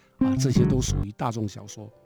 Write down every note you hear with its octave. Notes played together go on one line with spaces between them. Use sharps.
C4
C3
A1 D3 F#3 G#3
G#1
F#1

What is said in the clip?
啊，这些都属于大众小说。